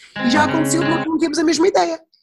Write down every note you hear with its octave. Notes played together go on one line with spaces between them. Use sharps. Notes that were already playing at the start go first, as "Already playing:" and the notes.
G#3 C4
C#3
G#3 C4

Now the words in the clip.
e já aconteceu de nós não termos a mesma ideia.